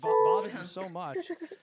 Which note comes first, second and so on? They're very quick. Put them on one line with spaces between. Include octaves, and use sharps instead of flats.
A5 A4 B4 B5